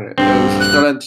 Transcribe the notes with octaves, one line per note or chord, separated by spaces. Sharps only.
A#1 G2 D3 C4
F#6